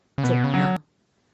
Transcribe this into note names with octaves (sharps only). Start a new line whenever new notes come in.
C#3
B2 B3
C#3
F#3